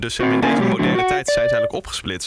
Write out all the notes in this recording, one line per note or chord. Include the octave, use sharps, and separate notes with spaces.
C4 F#4
A#3 C#4 D4 E4 A#4 G#5
F#3 G#3 G4
A2 D3 F#3
F#4 F#5
D5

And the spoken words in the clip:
Dus zeg maar in deze moderne tijd zijn ze eigenlijk opgesplitst.